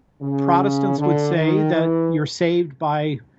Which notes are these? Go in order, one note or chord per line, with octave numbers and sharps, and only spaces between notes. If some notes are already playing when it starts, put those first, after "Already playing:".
C#3
D3
D#3
E3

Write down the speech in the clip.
Protestants would say that you're saved by